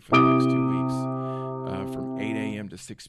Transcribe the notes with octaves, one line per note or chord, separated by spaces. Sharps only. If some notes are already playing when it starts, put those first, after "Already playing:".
C3 E4 D6 D#6 D7 G7